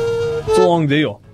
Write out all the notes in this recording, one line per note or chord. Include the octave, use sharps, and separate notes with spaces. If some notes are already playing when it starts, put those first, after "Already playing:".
Already playing: A#4
A4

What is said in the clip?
It's a long deal.